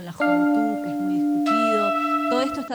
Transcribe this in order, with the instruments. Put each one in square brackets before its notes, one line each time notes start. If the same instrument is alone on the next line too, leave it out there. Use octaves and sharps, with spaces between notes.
[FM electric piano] D4 F5
[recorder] E5